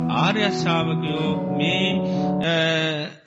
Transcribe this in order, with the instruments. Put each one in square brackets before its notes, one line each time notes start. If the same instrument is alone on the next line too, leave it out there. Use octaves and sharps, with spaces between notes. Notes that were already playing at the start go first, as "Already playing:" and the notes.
Already playing: [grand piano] E3 B3
E3
F#4
E3
E3
D3
F#2
D3
F#3
F#2
D3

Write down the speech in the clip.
ආර්යශ්ාවකයෝ මේ